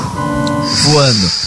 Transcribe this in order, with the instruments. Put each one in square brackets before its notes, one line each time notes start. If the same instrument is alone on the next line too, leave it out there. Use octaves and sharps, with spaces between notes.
[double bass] C#3 A#3 [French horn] D4 [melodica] B4 B5 C6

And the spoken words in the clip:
Voando.